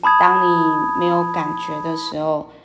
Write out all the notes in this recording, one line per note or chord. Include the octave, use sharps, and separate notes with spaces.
A5 B5 D#6 G#6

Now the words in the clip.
当你没有感觉的时候，